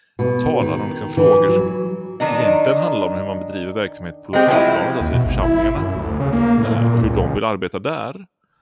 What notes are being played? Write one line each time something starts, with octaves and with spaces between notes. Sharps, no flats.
B2
D#3
E3
F#3
D#3 D4 D#4
G#3 C4 G4
F3 F#3 G#3 E4
D#2
B2
G#1
E4
F#2
D2
C#3
A#3
A2
A#2
C#2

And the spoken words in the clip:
talar om liksom frågor som egentligen handlar om hur man bedriver verksamhet på lokalplanet, alltså i församlingarna. Eh, och hur de vill arbeta där.